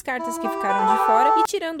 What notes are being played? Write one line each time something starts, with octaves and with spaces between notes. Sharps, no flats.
E4
G4
B4
A4
G4
A4